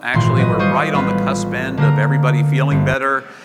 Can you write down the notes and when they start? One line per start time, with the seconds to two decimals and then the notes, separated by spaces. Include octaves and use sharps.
0.14 G#1 A#2 E3 C6
0.36 F3 F#3 B4 D#5
0.59 G3 F4 C5 C#6 D#6 C#7
0.94 A1 B3 F4 B4
1.77 D3 A#3 A#4
2.71 G1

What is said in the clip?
Actually, we're right on the cusp end of everybody feeling better,